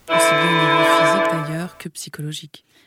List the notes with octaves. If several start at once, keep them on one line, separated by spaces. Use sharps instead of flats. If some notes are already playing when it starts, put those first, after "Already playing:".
D3 E3 E4